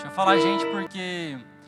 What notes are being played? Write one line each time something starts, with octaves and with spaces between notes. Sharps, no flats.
E4 A#4